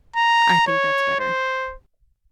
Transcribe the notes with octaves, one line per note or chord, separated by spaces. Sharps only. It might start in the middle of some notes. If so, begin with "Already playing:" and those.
A#5
C#5
C5